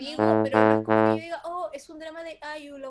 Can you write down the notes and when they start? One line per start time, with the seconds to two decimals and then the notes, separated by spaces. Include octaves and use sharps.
0.19 A2
0.53 A2
0.88 A2